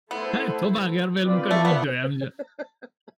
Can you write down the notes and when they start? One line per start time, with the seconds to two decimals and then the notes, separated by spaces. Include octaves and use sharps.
0.11 A3 B3 E4 A4 C5
1.22 C4 F4 B4 D5
1.51 A3
1.65 B3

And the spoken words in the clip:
تو بقیه رو ول می‌کنی میدوی همینجا.